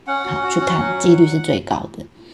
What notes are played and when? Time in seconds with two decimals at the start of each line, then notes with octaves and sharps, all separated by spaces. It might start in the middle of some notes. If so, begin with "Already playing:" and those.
0.07 C#4 F#5
0.25 F#4
0.43 F#4
0.60 C#4
0.79 F#3